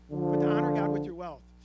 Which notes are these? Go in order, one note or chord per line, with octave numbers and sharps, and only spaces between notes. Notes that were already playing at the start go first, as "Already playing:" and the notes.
D3 F3